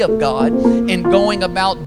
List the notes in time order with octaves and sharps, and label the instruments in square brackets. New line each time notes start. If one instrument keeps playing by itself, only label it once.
[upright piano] A3
A#3
C4
A#3
F4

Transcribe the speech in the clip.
of God and going about